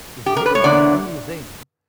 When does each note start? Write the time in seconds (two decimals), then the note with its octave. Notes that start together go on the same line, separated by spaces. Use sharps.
0.26 G4
0.37 A#4
0.46 B4
0.55 C#5
0.64 E2 D3 A#3 D4 D5